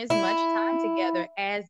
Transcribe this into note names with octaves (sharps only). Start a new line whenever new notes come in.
E4